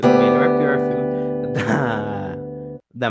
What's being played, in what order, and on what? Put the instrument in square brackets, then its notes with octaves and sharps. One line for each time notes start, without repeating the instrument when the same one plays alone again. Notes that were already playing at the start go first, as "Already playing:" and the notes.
[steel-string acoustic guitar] D2 B3 G4